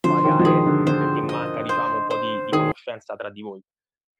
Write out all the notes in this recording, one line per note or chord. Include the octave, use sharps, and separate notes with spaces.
D3 F3 C5
D#3
F3
D#3 G#4
D3
D3 C5
D#5
C5
C5
D#3 G#4